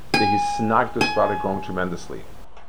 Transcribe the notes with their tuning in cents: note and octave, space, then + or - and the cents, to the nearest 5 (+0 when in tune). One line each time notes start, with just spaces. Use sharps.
G#5 -20
G#5 +25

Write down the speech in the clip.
the Hisnagda started growing tremendously.